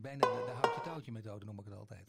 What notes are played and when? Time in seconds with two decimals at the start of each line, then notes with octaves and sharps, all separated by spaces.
0.23 B4
0.64 A#4